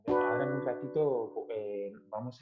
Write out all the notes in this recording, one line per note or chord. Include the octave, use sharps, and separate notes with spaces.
D4 F#4 B4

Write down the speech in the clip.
Ahora en un ratito eh, vamos